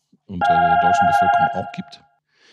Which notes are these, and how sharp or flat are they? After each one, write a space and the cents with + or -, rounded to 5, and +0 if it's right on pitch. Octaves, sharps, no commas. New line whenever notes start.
F5 +0 G#5 -35